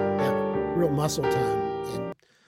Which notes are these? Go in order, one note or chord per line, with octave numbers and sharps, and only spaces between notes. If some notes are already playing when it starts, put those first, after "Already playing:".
Already playing: G2 D3 G3 D4 F4 G4 A#4
A4 C#5
D2 D3 G3 D4 G4 A#4
A2 E3 A3 C#4 G4 A#4
F3 C#4 G4 D5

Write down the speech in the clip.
have real muscle tone and